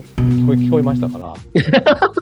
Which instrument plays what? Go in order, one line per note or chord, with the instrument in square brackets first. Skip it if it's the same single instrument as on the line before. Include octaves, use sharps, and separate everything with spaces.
[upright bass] B2